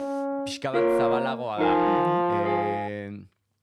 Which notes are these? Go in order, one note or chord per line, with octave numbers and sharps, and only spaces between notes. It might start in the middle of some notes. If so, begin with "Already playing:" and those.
Already playing: C#4
A#3 F4 A#4 C#5
F3 D#4 A#4 D#5 G#5
G#4 F5 G#5